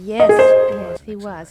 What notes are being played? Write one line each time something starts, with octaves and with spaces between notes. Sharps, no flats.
D#5
G#4
C5